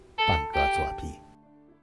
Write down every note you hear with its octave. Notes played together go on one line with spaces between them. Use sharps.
A4
G4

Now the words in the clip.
半个左臂，